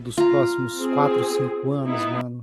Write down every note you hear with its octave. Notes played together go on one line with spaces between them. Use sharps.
F4 A#5
C4 G#4
B3 D#4 E4